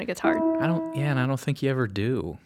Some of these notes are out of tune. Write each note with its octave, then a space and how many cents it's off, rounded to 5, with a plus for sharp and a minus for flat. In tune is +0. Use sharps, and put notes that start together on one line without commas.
E4 -30